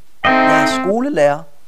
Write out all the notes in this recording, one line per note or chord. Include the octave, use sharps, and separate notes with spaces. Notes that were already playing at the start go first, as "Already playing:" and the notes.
C4 D#4 A4 C5 D#5 E5 G5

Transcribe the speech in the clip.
Jeg er skolelærer